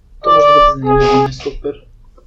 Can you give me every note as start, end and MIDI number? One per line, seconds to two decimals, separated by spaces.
0.24 0.68 74
0.86 1.23 68